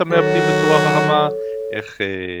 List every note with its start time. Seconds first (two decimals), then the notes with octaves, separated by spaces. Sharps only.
0.10 D#3 F#3 F#4 A4 C#5